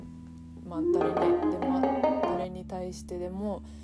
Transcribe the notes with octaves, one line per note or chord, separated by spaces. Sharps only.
D#4
F4
G4
D#3 G#4
D#3
F3 F4
G#3 D#4
C4 C#4
C#4
D#4
F4